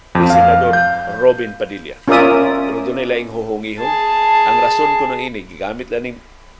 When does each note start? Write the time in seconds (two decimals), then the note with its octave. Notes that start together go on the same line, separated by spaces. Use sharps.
0.15 F2
0.30 F5
0.73 G6
2.08 C#4 F4 A#4 D5 E5 D#6
3.79 G#4 A5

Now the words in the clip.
ni Senador Robin Padilla. Pero doon ay laing huhungihong. Ang rason ko na ini, gigamit lang ni